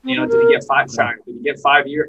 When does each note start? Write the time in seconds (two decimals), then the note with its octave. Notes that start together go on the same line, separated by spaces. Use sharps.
0.04 C4
0.16 D#4
0.28 A#4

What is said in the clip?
You know, did he get five? Did he get five years?